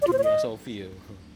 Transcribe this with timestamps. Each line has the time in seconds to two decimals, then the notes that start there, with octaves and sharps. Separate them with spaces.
0.02 D5
0.07 F4
0.13 C5
0.18 C#5
0.24 D#5